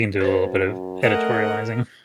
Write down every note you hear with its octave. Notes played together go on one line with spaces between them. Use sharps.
F#2 B4 C5
A3 C#4 A#4 D#5 F#5